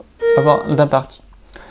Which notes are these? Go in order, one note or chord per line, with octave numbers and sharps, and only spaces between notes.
A#4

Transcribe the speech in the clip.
avoir d'imparti.